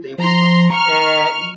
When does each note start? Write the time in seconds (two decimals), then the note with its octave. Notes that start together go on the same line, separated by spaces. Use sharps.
0.18 F3 A#5 C6
0.70 A#5 C#6 F6